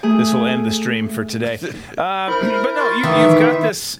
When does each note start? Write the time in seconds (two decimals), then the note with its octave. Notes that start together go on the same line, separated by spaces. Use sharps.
0.03 A3 G#4
2.28 E4 A#4 C5 B5
2.77 A#4 C6 C#6 A6
3.03 D#3 E3 E5 B6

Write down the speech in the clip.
This will end the stream for today. Um, but no, you you've got this.